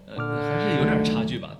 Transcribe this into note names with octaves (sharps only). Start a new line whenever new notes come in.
A#2 D3 D6 F6
C#2 D#3 F#3 A3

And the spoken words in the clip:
呃，还是有点差距吧。